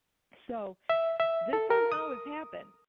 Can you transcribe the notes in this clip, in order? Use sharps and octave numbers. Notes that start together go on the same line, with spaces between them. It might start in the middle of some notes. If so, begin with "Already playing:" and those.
E5
E5
A4
A#4
D#6